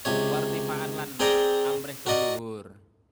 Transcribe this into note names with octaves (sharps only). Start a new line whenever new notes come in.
C#2 C3 C#5
C4 G#4 A#4 D5 G5 A#5
F#4 A#4 D5 D#5 F#5